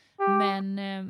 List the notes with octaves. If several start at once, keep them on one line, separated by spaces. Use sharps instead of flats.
G4